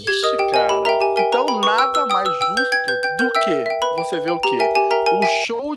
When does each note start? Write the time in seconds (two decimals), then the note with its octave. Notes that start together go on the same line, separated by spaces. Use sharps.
0.07 G4 G#6
0.23 A#4 D#5 D#6
0.39 G4 G5
0.54 A#4 D#5 G#5
0.69 G4 B5
0.85 A#4 E5 G5 A#5
1.01 G4 G#5
1.16 A#4 E5 G5 G#5
1.32 B4 A#5
1.48 G5 B5
1.63 B4 C#6
1.78 G5 E6
1.94 B4 E6
2.10 G5 D#6
2.25 B4 E6
2.41 G5 E6
2.57 B4 G6
2.72 G5 G#6
2.88 B4 G6
3.03 G5 G6
3.19 A#4 G6
3.35 E5 G5 E6
3.51 A#4
3.66 E5 G5
3.82 B4 B5
3.98 G5
4.13 B4
4.28 G5
4.43 G4 A#5
4.59 A#4 E5 G5 G#5
4.75 G4 G#5
4.90 A#4 E5 G5 A#5
5.06 A#4 G#5
5.22 E5 G5 G#5